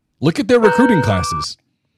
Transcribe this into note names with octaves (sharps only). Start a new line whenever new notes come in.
B4 A#5 F#6 G6
D6